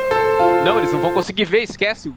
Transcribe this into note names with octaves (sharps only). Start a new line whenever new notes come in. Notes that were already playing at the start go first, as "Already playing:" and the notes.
Already playing: C5
A4
F4